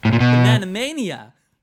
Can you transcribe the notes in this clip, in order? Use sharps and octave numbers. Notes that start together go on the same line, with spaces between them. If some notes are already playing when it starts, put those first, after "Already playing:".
A2
A#2
B2